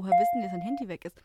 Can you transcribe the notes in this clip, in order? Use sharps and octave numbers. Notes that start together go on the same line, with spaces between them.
F5